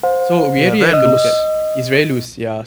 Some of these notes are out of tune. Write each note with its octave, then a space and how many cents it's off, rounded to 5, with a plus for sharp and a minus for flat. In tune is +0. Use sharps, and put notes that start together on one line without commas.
C5 +0 F5 +40
D#5 +0 E6 +40